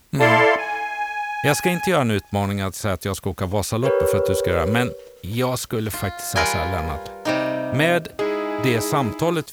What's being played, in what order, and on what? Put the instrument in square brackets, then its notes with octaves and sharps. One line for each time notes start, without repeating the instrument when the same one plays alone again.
[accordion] E4 A4 D5 F5 A5 C6
G#5
[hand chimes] G4 A#4 B4 C#5
[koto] F4
G3 F4 A#4 B4 G#5
C3 G3 D#4
[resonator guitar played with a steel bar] G#3 [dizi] D#4 [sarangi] E4 [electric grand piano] G#4